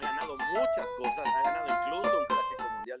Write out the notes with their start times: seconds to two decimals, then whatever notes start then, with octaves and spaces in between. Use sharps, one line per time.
0.02 A4
0.21 D6
0.39 A5
0.55 E5
0.79 B4
1.04 G#5
1.25 A#5
1.44 F4
1.68 F4
2.04 D5
2.30 C5
2.59 A4